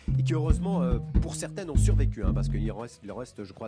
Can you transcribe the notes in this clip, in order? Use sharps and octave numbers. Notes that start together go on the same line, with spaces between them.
C3
F3
D#3
D#3 D#4
G#1
F#1 A3